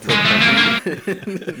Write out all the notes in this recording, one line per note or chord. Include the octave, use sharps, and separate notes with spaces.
G#3
A3
A#3
A#3